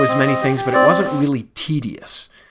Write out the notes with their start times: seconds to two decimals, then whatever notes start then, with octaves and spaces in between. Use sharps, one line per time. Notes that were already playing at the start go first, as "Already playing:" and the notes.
Already playing: D#5
0.09 C4
0.25 C4
0.42 G4
0.57 G4
0.73 C4 D5
0.89 C4
1.05 C4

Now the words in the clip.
was many things, but it wasn't really tedious.